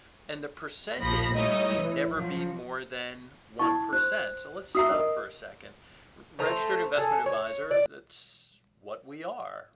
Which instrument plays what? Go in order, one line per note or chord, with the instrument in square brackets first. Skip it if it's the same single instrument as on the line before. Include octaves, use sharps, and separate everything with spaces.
[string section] A#1 D#2 F3 B5 A#6
G3 A3 D#4 E4 C#5 D#5
E3
F3 F#3
[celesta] E4 C#6 [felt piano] A5 G#6
[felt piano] C5 [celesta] F#6
[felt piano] F#4 E5 A#5 [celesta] D#6 E6 C7
[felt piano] A#4 D#5
[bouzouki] A3 C5 A#5
G#4 A4
C#5
D5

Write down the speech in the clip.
And the percentage should never be more than 1%. So let's stop for a second. Registered investment advisor, that's what we are.